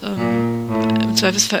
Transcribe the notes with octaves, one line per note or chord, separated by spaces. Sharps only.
A#2
A2